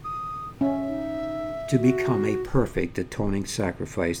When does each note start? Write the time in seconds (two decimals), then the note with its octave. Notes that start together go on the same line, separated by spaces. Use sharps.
0.04 D#6
0.61 C#4 E5
0.88 D#4
1.79 F#4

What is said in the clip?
to become a perfect atoning sacrifice.